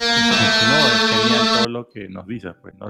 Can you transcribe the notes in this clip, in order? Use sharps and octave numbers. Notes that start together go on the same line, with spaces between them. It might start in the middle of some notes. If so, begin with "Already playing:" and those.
Already playing: A#3
A3